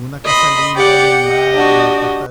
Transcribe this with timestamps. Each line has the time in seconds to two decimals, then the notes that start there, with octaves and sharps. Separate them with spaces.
0.25 D#5 B5 C6
0.76 G4 D5 F#5 G5
1.25 G4 D#5
1.55 D4 F#4